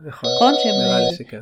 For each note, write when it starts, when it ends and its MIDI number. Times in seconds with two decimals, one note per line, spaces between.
0.24 1.10 71
0.24 1.10 73
0.24 1.10 75
0.24 1.10 78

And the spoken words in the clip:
נכון. נכון? שהם, נראה אה, לי שכן.